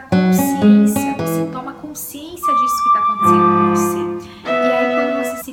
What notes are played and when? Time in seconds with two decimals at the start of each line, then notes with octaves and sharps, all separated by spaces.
0.12 F#3
0.38 C#4
0.62 G#3
0.96 C#4
1.19 E3
2.43 D6
3.22 G#2 F3
4.45 B3 E5